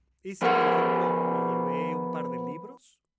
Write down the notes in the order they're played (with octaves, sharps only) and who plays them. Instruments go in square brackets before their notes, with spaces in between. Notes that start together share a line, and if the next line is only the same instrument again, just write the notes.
[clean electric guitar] F3 B3 A#4 F#5